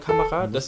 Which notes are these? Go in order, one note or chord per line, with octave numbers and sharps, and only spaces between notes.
A4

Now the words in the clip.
Kamera. Muss das